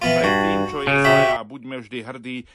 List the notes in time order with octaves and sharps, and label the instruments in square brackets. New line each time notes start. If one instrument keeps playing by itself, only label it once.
[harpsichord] E3 B3 F4
[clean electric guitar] G2 [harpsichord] F#4
[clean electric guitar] C#3
[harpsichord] F#4 G4 E5